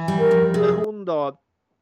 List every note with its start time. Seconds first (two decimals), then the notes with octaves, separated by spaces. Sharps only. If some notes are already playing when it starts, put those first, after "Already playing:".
Already playing: E3
0.08 G3
0.19 A#4
0.31 F2
0.54 C3 G#4